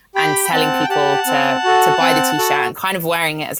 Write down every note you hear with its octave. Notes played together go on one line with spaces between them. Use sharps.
G4 G5 B5
B5
C4 F#5 A5
G5
G4 F#5 A5
C4
F#4 A4
C4
F#4 A4